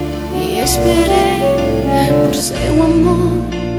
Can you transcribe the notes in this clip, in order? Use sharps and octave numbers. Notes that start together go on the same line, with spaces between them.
F#4
F#5
A#2
E4
G4
C#5
A2
C#4
D3